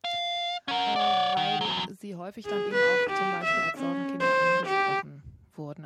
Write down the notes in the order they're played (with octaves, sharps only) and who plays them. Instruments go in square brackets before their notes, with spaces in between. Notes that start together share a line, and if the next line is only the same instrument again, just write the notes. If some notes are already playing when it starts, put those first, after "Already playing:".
[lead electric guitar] F5
[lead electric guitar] C#4 A#4 [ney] F#5
[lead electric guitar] C#5 D5
D#3
E2 F#3
[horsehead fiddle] G#4
B4
G4
E5
C#4
C5
G4